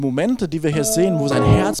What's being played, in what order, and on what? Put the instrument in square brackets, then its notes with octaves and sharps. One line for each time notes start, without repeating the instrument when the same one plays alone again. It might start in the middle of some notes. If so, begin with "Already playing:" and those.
[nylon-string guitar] A3 E5
[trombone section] C#2 G#2 [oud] B2 C#4 C#5 [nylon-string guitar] D#3 G3 F#4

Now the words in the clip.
Momente, die wir hier sehen, wo sein Herz